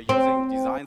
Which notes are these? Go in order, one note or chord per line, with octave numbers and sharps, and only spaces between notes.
C4